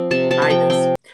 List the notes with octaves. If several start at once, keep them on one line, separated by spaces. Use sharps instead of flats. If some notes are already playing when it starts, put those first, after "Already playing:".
Already playing: F3 C4
C3 A5
C3 A5
A5
F3 G5
C4 G5